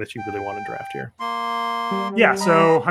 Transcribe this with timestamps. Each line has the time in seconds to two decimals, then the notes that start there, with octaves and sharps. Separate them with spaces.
0.18 G5
1.20 A#3 C6
1.91 G3
2.40 D#5 A#5 B5